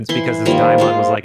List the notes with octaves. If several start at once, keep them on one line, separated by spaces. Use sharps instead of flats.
E3 E4 C6
D#3 F3 G3 A#3
F3 G#3 F4